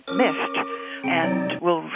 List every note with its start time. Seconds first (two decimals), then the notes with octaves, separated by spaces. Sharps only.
0.08 C#4 A#4 D6
1.04 C3 G5
1.23 F#3 D#4 D5